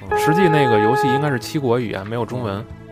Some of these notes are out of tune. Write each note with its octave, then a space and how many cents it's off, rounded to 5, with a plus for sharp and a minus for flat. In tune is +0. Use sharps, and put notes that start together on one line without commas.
G#4 +20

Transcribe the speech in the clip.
实际那个游戏应该是七国语言，没有中文。